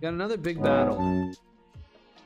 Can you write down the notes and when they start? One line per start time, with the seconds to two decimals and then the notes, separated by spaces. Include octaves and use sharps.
0.59 G#2 F#3 G#3 B3
0.99 F#2 A5